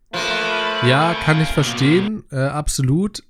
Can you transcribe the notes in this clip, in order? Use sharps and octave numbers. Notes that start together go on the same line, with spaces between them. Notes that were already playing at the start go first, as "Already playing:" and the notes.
F3 A3 A#3 B4
F5 G#5
B2 A#3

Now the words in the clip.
Ja, kann ich verstehen, äh, absolut.